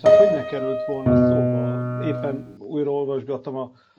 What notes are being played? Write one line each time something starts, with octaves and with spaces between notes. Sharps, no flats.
D#5
B2